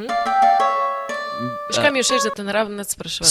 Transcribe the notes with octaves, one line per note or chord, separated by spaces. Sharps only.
D5 F5
E5 G5
D5 F5
C#5 E5
D5
C#5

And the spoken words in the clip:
-huh. Veš, kaj mi je všeč, da te ne rabim nad sprašovati?